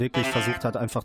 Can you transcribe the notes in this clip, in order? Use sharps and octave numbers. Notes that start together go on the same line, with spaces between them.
E3
C3
F3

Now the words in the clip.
wirklich versucht hat, einfach